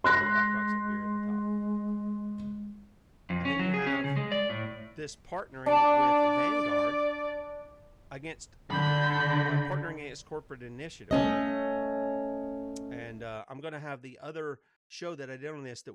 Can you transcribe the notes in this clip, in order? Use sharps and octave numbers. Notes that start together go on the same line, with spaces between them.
G#3 C6 F#6 A#6
F2
C#4
F#3
G#4
C#4
C#3
G#3
D5
A2
D4 D5
D3 B5 G6
A3 C#4 D#5